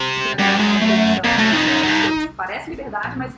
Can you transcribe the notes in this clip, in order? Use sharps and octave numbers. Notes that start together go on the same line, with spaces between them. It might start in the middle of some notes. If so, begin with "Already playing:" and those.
Already playing: C3
F#2 G3
G#3
A3
F2 A#3
F#2 A3
F2 D#4
F#2
F#2
G2